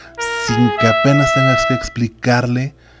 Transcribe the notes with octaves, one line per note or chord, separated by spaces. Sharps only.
A#4
G#4
E5
E5